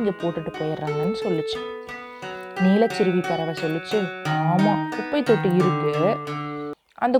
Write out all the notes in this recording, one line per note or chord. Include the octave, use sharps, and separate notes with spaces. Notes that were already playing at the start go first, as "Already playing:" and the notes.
Already playing: E3 G#3
D#4
F#4
A4
A4
B3
B3
F#3
G4
F#3
F#4
F#3
F#3
D#3
D#4
B3
D#3
D3
D3
D3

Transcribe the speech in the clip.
இங்கே போட்டுட்டு போயிடுறாங்கன்னு சொல்லுச்சு. நீலச்சிறுவி பறவை சொல்லுச்சு ஆமாம் குப்பை தொட்டி இருக்குது அந்த